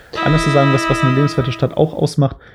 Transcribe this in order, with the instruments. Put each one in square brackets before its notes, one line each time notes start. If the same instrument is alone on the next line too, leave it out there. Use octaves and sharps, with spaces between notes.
[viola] E4 D#5